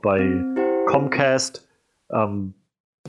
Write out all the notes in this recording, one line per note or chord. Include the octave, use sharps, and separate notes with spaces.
C4
E4 G4 C5 F#5
C4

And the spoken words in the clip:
bei Comcast. Ähm,